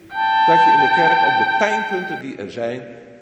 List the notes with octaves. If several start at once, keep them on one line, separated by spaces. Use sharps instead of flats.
G5 A5